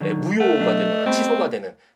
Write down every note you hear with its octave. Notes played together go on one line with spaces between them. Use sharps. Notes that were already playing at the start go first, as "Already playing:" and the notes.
D3 D#3 F#3 D#4
A3 A#4 F#5
B2 F#3 D4 D#5
G3 A3 B3 C4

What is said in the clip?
무효가 되거나 취소가 되는